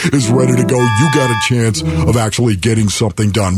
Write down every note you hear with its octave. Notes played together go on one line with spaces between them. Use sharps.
F3 G3 E4
A5 D6 G#6
E2 D#3 E3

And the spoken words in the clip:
is ready to go, you got a chance of actually getting something done.